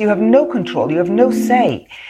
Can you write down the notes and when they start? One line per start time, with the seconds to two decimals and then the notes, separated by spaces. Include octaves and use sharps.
0.09 E4
0.14 F4
0.35 B3
0.77 D4
0.99 F4
1.20 A3
1.36 C4
1.41 B3